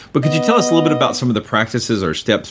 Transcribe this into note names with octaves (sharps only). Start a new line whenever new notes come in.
B3 D#5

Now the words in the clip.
But could you tell us a little bit about some of the practices or steps